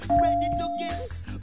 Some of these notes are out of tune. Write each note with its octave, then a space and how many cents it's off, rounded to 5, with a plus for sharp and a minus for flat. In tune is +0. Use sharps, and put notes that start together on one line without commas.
D4 -35 F5 -20